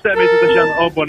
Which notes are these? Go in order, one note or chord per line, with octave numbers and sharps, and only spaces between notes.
A4 A#4
A5